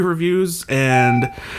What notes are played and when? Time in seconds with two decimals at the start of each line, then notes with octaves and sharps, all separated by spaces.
0.90 G5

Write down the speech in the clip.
reviews. And